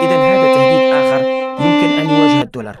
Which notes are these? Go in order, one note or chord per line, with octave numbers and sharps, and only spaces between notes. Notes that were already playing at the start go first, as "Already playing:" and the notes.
Already playing: C4
D4
D4